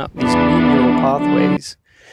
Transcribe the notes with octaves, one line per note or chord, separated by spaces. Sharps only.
E2 E3 B3 D4
D3 F#3 D4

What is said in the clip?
up these new neural pathways